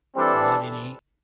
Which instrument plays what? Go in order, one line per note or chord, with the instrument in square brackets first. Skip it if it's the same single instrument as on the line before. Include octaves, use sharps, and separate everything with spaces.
[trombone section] E3 G3 D4 A4 [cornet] C4